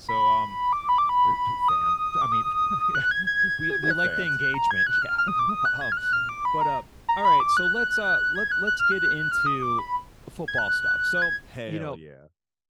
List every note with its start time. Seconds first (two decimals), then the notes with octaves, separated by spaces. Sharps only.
0.09 B5
0.73 D6
0.89 B5
0.98 D6
1.09 B5
1.68 D#6
2.22 D6
2.32 D#6
2.95 F#6
3.11 G#6
3.27 G#6
3.91 F#6
4.54 A#5
4.71 G#6
4.87 F#6
5.02 F6
5.18 F6
5.28 D#6
5.39 D6
5.49 D#6
5.65 F#6
5.81 G#6
5.92 F6
5.97 F#6
6.13 F6
6.29 D6
6.45 B5
6.61 A#5
7.09 A#5
7.25 B5
7.40 D6
7.57 F#6
8.35 G#6
8.52 F#6
8.67 F#6
8.80 F6
8.92 F#6
9.31 F6
9.46 D#6
9.63 D6
9.79 B5
10.48 G#6
10.58 F#6
11.22 G#6